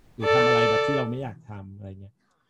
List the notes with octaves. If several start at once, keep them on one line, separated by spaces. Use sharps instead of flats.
A4 D5